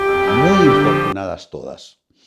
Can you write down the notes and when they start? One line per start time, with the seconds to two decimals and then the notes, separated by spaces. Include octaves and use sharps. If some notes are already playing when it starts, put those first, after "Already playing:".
Already playing: G4
0.08 F2
0.27 F2
0.46 G3
0.65 D3
0.84 F3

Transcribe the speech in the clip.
muy infortunadas todas.